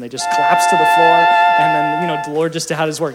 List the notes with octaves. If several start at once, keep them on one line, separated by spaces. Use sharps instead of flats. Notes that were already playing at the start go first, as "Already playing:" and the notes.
F5 A5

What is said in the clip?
They just collapsed to the floor. And then, you know, the Lord just did his work.